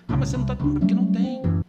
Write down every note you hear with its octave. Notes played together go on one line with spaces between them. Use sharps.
C2 A2 C#3
C2
C#2 D4
F#3 G3 A3 C#4
C4
A1 F#2 E3